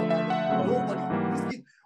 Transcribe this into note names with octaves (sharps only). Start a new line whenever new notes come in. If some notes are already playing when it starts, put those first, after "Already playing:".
Already playing: D3 F3 A3 E5
E5
F#5
C#3 F#3 A3 C4
G#2 E3 G3 A#3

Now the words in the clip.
about them. Oh. Nobody. Wizkid.